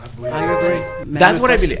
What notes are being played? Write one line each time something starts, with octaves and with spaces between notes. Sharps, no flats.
D#5
A#4
G#4
C5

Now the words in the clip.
I believe I that. agree. That's what I believe.